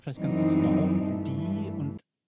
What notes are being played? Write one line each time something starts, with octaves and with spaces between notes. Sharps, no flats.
F#2 E3 G3 C4 D#4
G2 E3 A3